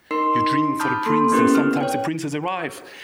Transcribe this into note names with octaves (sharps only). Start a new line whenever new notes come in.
D#4 A#4 C6 C7
A5 B5 D6 D#6 F6 G6
A#3 A4 C6
B3 C#4 E4 G4 A#4 B4
F6
C#5 G5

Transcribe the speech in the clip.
You're dreaming for the prince, and sometimes the princes arrive,